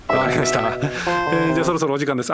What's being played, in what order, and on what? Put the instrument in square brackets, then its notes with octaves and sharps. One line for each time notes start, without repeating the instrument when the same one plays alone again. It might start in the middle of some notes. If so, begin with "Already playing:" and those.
[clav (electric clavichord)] G2 [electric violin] E5
[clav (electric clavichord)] B2
[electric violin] E5
[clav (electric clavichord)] F3 [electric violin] C5
[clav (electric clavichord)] D3
C3